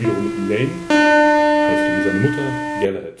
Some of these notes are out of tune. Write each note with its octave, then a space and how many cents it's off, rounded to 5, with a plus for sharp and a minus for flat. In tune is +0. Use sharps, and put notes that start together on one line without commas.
E4 +40
D4 +30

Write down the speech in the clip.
wiederum mit Elaine, heißt so wie seine Mutter, Galahad